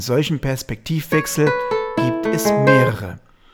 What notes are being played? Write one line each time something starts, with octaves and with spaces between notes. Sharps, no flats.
C#5
B4
A4
E4
A3
G#3
C5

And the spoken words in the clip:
solchen Perspektivwechsel gibt es mehrere.